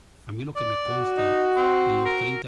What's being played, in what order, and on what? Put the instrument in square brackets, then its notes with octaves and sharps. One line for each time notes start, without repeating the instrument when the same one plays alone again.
[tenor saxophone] D5
[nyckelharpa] F#4
[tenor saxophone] D#4
C4
A#4